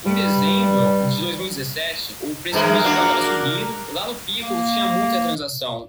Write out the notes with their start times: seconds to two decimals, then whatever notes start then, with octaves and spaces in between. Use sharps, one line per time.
0.05 G2 G3
2.53 G2 E3 G#3 A#4
2.84 A#3 D4 F#4
4.42 A#3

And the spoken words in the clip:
Em dezembro de 2017, o preço do Bitcoin estava subindo e lá no pico tinha muita transação.